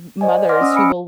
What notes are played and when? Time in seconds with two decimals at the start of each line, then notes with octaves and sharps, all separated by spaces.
0.21 C5 D5 D#5 G#5
0.49 F#5 G#5 C6 D6 F6 A#6
0.61 C#4 D#6 E6
0.76 G#5 B5 C#7 D7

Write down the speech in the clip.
mothers who will